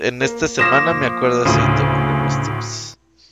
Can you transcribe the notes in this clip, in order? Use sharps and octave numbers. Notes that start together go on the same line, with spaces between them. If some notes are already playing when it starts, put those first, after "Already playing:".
A#3
F3 A#3 A#6 E7
D2 A2 C#3